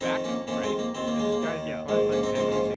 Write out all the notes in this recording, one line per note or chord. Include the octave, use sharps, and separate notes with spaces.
F2 D#3 C4 D#4
A#3 C#4
F2 D#3 A#3 C#4
G#3 C4
A#3
D#2 D#3 C4
A#3
G#3
A#3
D#2 D#3
A#1 G#2 D#3 G#3
A#3 C#4
C4 D#4
A#1 G#2 D#3 C4 D#4
C#4 F4